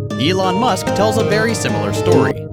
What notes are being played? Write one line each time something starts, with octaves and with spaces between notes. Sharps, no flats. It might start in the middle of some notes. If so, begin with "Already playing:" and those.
D5
A#4
D#4
C4
D#3
B3
D4
G#3
A4
C3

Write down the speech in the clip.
Elon Musk tells a very similar story